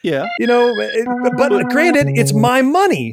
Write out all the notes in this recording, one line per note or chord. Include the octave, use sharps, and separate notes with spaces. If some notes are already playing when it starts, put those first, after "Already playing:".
F5
G#6
B3
C#3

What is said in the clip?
Yeah. You know, it- but, but granted, it's my money.